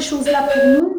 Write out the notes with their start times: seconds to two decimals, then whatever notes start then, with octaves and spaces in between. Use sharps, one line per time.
0.26 D5
0.49 C#5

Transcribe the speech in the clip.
choses-là pour nous,